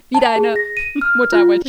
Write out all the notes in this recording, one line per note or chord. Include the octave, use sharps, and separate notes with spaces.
A5
G#4
A#6
D#7
F6
F4